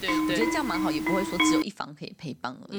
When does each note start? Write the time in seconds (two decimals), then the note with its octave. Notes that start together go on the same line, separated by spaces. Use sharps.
0.08 D#4
0.41 E4
0.75 D#4
1.07 E4
1.40 D#4